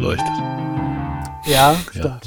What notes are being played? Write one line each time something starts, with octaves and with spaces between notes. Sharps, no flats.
D#3 G5 A5
C3
D#3
C#2
D#2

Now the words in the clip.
beleuchtet. Ja, stimmt.